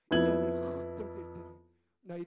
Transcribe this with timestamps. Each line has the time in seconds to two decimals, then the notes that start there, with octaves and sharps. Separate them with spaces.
0.11 F2 B3 E4 G#6 F#7